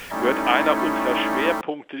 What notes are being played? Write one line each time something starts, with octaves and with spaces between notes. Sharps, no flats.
G3 A3 C#4 D#4 E4 A4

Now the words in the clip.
gehört einer unserer Schwerpunkte,